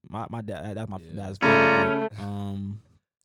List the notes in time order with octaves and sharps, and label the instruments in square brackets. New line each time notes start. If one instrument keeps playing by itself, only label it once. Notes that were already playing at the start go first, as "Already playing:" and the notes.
[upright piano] C#3 B5 [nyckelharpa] A3 [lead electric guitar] C#4 [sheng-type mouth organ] F4 D5 A#5